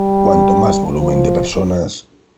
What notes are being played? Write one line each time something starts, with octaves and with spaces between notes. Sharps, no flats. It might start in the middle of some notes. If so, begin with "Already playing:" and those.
Already playing: G3
F3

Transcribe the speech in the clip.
cuanto más volumen de personas,